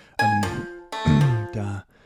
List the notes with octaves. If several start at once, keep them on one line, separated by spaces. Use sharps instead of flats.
G#5
F3
A3
F3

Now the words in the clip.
Ähm, da